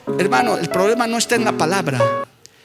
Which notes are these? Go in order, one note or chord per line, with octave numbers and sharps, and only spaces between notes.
C#3 G#3
F#5
E5
B2 G#3
C#5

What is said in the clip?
hermano, el problema no está en la palabra,